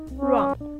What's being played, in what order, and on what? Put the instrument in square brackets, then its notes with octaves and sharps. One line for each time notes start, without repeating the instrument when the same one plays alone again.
[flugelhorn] C#4